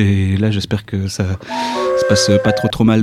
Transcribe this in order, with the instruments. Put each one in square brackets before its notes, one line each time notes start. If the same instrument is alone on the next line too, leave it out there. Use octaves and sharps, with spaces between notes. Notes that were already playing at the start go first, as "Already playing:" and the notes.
[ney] B3 [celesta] E5 A5 A#5
[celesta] F#4 D5 C#6 [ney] C5
[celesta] D#5 F#5 G6